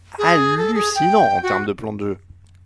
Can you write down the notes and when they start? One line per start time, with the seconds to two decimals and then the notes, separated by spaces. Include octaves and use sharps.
0.19 G#4
0.58 A4
0.75 G#4
0.95 G5
1.43 F#4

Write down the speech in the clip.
hallucinant en termes de plan de jeu.